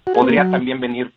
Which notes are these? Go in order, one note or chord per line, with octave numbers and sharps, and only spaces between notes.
F#4
G#4
C4
A#3
F#3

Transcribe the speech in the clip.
podría también venir